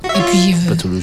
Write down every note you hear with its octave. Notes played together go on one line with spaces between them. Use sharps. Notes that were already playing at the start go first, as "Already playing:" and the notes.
F#4
E5
C#5
F4